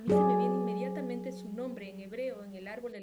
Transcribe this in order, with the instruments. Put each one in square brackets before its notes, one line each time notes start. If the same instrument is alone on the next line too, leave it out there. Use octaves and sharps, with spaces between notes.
[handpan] F#3 G#4 D5